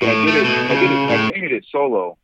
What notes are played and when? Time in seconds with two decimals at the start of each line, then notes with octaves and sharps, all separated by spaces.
0.02 A2
0.27 A3
0.44 B2
0.70 C#3
1.10 A2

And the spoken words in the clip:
And I did it. I did it. I painted it solo.